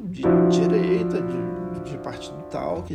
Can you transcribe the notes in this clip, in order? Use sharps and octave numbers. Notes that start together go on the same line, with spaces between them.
F3 D4 E4 F#4